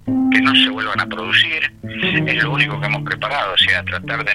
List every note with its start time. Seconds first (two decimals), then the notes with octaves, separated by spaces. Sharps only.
0.07 A2 C4
0.95 A2
1.83 A2
2.03 F#3
2.13 D#3
2.42 D3
2.72 A2
3.61 F#2
4.03 D3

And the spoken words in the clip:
que no se vuelvan a producir es lo único que hemos preparado o sea tratar de